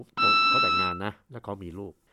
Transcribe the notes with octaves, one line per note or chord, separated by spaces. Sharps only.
E6